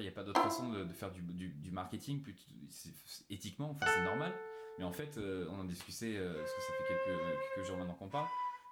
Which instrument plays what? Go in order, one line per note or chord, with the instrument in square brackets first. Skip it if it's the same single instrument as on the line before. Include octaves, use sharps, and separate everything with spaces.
[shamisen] E4 F4
[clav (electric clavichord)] A4 F#5
[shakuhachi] C5
B5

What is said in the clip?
il y a pas d'autre façon de, faire du, du, du, marketing plus éthiquement. Enfin, c'est normal. Mais en fait, euh, on en discutait parce que ça fait quelques quelques jours maintenant qu'on parle.